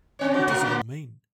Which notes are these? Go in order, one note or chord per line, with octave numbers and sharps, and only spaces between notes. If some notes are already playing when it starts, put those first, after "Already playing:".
C4 C#5
D3 F#4
A3 F#4 A#4
D3 A#3